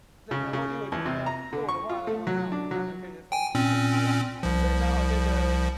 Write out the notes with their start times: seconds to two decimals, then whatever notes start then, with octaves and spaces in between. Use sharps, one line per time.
0.31 C#3
0.53 C#3
0.92 E2
1.06 C3
1.26 A#5
1.53 D3
1.69 C#6
1.89 F4
2.07 A3
2.27 F#3
2.52 D4
2.71 F#3
3.32 G5 G#5
3.55 A#2 C4 C#4
4.43 C2 F3